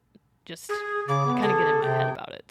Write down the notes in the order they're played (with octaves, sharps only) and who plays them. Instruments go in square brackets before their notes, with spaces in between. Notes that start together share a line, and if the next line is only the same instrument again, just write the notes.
[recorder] G#4
[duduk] C#3 [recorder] D6
[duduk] B3
[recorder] G#4 [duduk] A4
[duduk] C3 [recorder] G5